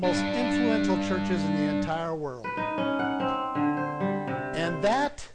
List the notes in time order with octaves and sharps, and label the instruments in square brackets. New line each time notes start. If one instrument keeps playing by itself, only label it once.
[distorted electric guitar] G2 D4
[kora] B4
D#4
C#4
F#5
C4
D3
C5
G3
C3
C5